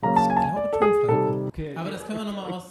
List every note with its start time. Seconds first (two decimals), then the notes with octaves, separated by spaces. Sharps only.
0.02 C#3 F#3 A#3 C#4 A#5
0.16 A5
0.30 G#5
0.37 A5
0.43 G#5
0.56 D5
0.73 A4
0.82 G#4
1.08 C3 D#3 G3 A4